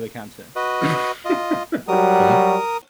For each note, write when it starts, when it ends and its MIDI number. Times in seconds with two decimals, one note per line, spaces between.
0.56 1.12 66
0.56 1.12 71
0.56 1.12 75
1.25 1.63 65
1.25 1.63 75
1.88 2.57 54
1.88 2.57 55
1.88 2.57 66
1.88 2.77 70
1.88 2.77 87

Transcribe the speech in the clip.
the cancer. Fair.